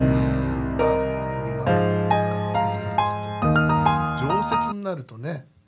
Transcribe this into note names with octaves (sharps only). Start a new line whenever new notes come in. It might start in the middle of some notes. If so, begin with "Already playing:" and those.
Already playing: C2 C3 D#3
A#4 D#5
G#2 F3 C5 F5
D#5 G#5
F5 A#5
G#5 C6
D#2 D#3 D#6
F6
A#5 D#6
G#5 C6
A#5 D#6
A#5 D#6